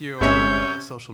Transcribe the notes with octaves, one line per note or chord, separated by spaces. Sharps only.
G1 C3 G#3 C#4 C#5 E5 G6